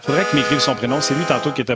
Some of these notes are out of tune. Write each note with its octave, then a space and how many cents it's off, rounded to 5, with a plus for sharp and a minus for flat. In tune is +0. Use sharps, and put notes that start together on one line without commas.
G#3 +0 B3 -10
E3 +10 G#3 +0 C4 +0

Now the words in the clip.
Il faudrait qu'il m'écrive son prénom. C'est lui tantôt qui n'était